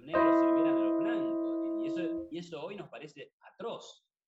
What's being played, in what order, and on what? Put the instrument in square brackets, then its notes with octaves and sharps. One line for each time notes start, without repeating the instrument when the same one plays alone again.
[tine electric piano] E4 C5 D#5